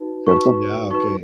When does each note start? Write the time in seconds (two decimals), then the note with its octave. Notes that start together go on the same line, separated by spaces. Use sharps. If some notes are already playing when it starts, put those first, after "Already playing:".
Already playing: D#4 F#4 B4
0.27 D#4 F#4 B4 C#6
0.91 D#4 F#4 B4 C#6